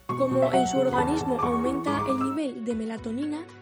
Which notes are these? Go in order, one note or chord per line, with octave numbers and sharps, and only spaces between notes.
B2 C#6
B2
E5
F#3 F#5
C#3
B5
E2 A5
E2
D6
E2 C#6
E3
G#2 D6
C#6
D6
G#2 D6
E6